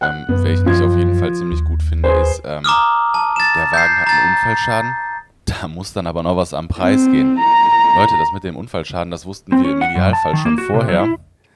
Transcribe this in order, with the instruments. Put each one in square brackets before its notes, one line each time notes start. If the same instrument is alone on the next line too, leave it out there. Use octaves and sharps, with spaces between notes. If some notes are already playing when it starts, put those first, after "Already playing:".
[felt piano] F#5 F#6
[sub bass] F#2 [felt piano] B3
[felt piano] F3 G#6
[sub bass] D#2
[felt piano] G#4 B4 C5
[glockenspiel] A#5 D6 D#6 F6
A5
A6 E7
G6 C7
A#5 A6
[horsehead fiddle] C4
A#5
[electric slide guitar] C4
C#4
F#5
F#2
A5
D#3
A#3
F#4
C3
F#3
E4